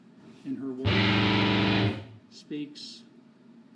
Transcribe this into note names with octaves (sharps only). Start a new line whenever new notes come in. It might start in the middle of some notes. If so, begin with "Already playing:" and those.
A2 G3